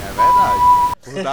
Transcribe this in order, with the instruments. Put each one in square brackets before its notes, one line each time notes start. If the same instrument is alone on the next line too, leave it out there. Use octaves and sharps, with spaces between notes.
[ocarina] B5